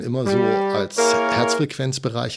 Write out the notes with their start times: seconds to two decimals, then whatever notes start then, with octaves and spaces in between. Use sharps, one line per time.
0.25 G3
0.97 A#3 E4 G#4 A#4 C#5 F5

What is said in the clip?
immer so als Herzfrequenzbereich